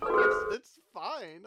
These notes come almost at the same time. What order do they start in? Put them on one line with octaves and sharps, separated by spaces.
A4 B4 F#4 G#4 C5